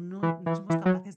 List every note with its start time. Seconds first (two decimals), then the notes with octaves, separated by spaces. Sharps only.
0.23 E3
0.46 E3
0.70 E3
0.85 F#3